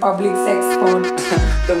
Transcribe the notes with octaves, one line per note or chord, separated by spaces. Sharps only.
B3 F#4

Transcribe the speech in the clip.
public sex spot. the